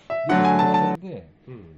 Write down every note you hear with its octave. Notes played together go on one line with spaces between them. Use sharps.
E5
D3 F#3 A3 F#5
G#5
A5
A5